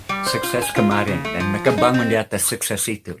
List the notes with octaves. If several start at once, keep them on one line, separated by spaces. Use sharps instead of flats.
G3
C5
F4
G#5
F4
F4
C#3
A3
F3
G#4
D#4
C4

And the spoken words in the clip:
sukses kemarin, dan mereka bangun di atas sukses itu.